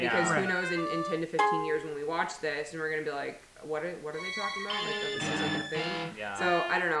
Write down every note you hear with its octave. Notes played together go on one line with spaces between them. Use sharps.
A#4
F#5
C5
D5
G#4 C6
C#6 B6
G#4 C6 A6
G2 D#3
E3 F5
F4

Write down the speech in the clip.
Yeah. Because who knows in, in 10 to 15 years when we watch this and we're gonna be like, what are what are they talking about? Like, oh, this Yeah. is like a thing. Yeah. So I don't know.